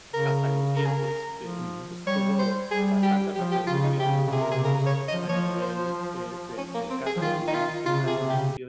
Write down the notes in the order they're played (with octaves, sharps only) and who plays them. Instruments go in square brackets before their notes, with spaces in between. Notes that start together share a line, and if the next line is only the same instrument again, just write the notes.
[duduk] C#3 [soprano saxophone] A#4
[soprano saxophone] A#4
G#4
A#4
[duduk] F3
[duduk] G3 [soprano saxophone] C#5
[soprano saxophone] C5
[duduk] G3 [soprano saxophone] G#4
[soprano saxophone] G4
[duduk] F3 [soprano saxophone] G4
[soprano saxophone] G4
[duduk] C#3 [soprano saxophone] F4
[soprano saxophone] D#4
[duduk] C#3 [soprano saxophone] G4
[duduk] C#3
[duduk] C3 [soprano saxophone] G#4
[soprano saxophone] A#4
G#4
[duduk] C3
[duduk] C#3 [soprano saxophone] A#4
[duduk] C#3
[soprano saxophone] C#5
D#5
[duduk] F3
[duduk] F3 [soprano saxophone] C#5
[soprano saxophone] C5
C#4
A#3
C4
G#4
[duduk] F3
[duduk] D#3 [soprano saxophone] F4
[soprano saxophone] D#4
F4
[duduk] C#3 [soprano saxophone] F4
[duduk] C3
[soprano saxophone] G#4
[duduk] C3
[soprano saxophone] G4
[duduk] C#3